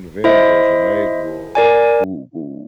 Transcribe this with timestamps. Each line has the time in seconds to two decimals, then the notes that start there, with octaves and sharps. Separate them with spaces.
0.24 E4 C5 D#5 E5
1.55 A#4 D5 G#5